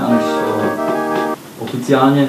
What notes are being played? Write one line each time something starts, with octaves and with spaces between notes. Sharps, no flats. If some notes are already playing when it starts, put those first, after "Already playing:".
A#3 D#4 G4 D#5
A#4
C#5
B4
C#5
A#3 D#4 G4 E5
G#5
G#5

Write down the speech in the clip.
a než eh, oficiálně